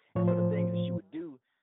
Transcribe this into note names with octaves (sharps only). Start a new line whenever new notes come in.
A2 F3 C#5
C5